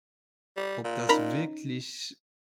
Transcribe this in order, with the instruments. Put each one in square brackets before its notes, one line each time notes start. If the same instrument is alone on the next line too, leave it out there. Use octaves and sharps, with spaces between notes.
[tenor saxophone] G3
A#2
[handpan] C#4 D#4 [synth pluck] A#4 A#5 B5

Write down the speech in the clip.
Ob das wirklich